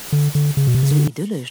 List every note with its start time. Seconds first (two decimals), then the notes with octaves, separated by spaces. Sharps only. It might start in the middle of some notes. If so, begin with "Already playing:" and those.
0.12 D3
0.35 D3
0.57 C#3
0.67 B2
0.75 C3
0.83 C#3
0.91 D3